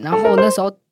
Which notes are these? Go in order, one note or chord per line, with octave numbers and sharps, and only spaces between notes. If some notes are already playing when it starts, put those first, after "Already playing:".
A4
A#4
C5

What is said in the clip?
然后那时候